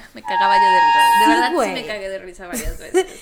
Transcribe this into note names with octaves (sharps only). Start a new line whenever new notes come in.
G#5 A#5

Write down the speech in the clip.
me cagaba yo de risa, De verdad, sí me cagué de risa varias veces.